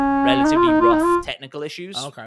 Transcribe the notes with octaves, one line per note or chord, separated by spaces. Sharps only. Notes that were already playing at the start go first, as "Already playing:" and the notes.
Already playing: C#4
D#4
F4
D#4
F4
D#4
F4